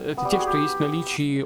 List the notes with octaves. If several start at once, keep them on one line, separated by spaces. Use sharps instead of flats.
B3
G3
F#4
G#4
G4